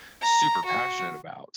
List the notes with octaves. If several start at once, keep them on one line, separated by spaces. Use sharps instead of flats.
A#5
F#4